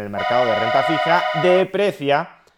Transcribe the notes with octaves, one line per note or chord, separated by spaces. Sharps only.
D#5 F5 F#5 B5